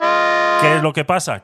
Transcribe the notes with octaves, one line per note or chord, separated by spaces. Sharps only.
F4 D#5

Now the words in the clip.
¿Qué es lo que pasa?